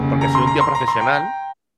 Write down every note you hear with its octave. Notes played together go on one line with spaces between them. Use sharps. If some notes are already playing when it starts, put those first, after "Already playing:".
Already playing: F1 D#2 C#3
A#5
C6
A#5
C6
A#5
C6
G5 A#5